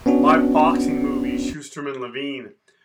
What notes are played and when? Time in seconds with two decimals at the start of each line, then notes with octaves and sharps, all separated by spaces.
0.06 B3 C#4 D4 F#4